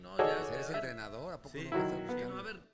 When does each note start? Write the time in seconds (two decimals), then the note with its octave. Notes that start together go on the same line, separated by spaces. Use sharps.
0.19 D#4 F#4 G#4 A4 C#5 D5
0.74 E5
1.72 D#3 F#3 E4
2.09 B3